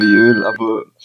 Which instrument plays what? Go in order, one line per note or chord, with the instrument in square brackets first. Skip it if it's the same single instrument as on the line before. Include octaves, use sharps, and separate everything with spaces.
[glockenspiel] G6